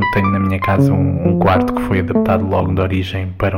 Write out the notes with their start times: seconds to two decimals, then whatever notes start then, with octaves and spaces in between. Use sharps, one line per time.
0.02 B5
0.24 D6
0.62 C6
0.78 C#3
1.25 F3
1.55 B3
2.15 A3
2.61 D#2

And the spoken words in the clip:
Eu tenho na minha casa um, um, quarto que foi adaptado logo de origem para